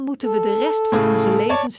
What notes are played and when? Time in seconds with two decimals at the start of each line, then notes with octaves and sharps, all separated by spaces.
0.24 A4
0.92 A2 C#3 G#4
1.49 C#5 D5 A5